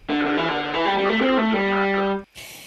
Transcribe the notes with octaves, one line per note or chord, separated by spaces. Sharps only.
D3
D3
E3
D3
E3
G3
G3
A3
C4
A3
G3